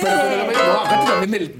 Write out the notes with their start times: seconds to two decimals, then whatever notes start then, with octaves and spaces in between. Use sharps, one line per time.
0.06 G4 F#5
0.54 B3 C#4 C5 E5
0.85 D5 G#5
1.06 A3 B3 C5